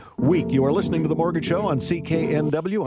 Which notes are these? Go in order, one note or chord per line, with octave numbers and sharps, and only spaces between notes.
F2 C3 F3 A#3
A3
A#3
B3
D2 C3 F3 A#3
F2 C#3 F3 A3
C2 C3 D#3 F#3 A3
A#3
A3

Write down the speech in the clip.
week. You are listening to The Mortgage Show on CKNW.